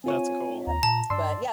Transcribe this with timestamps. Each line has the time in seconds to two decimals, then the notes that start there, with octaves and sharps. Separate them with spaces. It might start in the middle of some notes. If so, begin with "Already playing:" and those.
0.04 C4 F4 C#5 G#5
0.67 D#2 A#5
0.83 A#2 A5
1.10 G2 D5 C6 E6